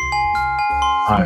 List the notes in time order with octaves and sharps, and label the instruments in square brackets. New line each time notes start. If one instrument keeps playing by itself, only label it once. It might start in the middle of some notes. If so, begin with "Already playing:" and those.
Already playing: [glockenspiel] C6 C7
G#5
F6
G#5
C6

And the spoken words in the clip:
はい。